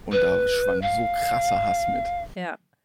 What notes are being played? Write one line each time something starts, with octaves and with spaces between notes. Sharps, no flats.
B4
F5